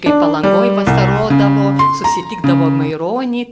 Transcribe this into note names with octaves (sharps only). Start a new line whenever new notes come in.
D4
G3
C2
C#3
C6
A#5
C#3